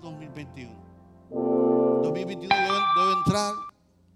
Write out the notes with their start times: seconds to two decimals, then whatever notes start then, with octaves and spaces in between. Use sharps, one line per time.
1.32 C3 A#3 C4 F4 A4 D5
2.51 G5
2.70 D6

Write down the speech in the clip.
2021? En 2021 yo debo, entrar